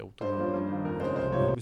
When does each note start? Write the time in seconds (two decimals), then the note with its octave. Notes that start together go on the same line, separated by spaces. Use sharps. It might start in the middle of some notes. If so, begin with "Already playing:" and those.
0.21 G2 C5
0.38 F3 A#3 C#4
0.53 G2
0.69 D#3 A#3
0.85 F2 A#4
1.00 C#3 G#3 C#4 C5
1.16 C2 C5
1.32 C3 F3 A#3 D#4 C#5